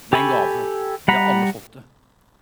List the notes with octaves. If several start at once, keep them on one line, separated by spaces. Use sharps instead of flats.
G4 A4 G#5 B5 C#6
G3 F#5 A#5 B5